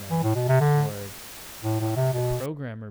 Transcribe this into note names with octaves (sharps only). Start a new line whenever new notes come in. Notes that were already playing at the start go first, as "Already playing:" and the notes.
E3
A2
B2
C3
D3
A2
A2
C3
B2